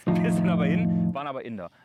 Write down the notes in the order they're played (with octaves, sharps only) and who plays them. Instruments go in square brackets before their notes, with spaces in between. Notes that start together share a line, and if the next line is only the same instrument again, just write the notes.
[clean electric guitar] F2 A2 D#3 F3 D#4 F4